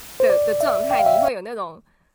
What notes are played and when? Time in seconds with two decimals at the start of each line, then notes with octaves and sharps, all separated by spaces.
0.20 C5
0.30 D5
0.61 E5
0.91 G5
0.99 F5
1.06 E5